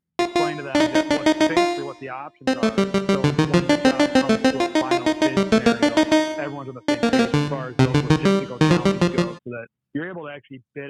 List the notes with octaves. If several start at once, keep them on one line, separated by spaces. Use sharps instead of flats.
F4
F4
D4
D#4
D#4
D4
D#4
D#4
F4
C4
A3
G3
G3
G3
D3
D#3
F3
D4
C4
D4
C4
A3
C4
F4
D#4
F4
D#4
D#4
G3
A3
A#3
D4
D#4
D#4
D4
A#3
C4
A#3
D3
C3
D3
D#3
G3
D#3
F3
G3
F3
F3